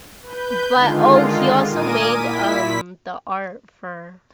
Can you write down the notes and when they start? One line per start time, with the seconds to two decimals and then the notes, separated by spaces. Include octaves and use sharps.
0.22 B4 G6
0.74 D3 D#3 G#3 F4
1.70 A#2 A#4 G#5 D6 D#6 D#7
2.14 A#2 E4 B6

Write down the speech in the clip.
god. But oh, he also made um the art for